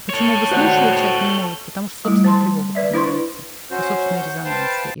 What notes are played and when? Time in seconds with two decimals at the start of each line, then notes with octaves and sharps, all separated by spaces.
0.09 A4 C#5
0.51 F#4 C5 F#5
2.05 G3 A3 E4
2.24 C5 A5 C6
2.75 B4 D5 E5
2.94 D4 E4 B4 C5 C6 C#6
3.71 F#3 C#4 F#4 C5
4.17 F#5 G6
4.45 B4 C5 F5 G5 A5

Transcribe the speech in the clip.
почему выслушивать человек не может? Потому что собственная тревога поднимается, и собственные резонансы, и